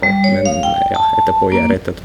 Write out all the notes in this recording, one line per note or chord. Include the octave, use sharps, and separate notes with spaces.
G3
C#5
F5
G5
A5
A#3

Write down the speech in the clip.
fall. Men ja, etterpå jeg rettet